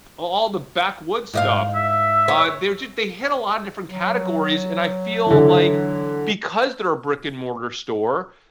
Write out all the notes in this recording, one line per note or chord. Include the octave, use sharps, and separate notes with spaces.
G#2 D#5 F5
E5
C#5
F#3
D3 E3